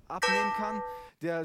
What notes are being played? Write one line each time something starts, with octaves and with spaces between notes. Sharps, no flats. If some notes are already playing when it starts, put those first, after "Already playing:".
B4 A5 D6 G6 A#6 B6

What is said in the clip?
abnehmen kann, der